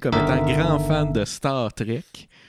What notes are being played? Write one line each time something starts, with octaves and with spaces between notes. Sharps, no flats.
G1 D3 D#3 A#4 E5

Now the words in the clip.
comme étant grand fan de Star Trek